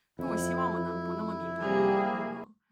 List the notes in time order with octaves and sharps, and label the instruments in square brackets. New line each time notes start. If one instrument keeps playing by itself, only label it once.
[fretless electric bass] F2 [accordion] E4
[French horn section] C3 G3 [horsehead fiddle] A#3 G#4